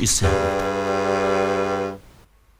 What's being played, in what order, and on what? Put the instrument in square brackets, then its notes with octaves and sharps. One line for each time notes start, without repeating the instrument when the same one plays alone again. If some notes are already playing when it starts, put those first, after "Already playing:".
[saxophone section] G2 G3 G#4 B4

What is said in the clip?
있어야 합니다.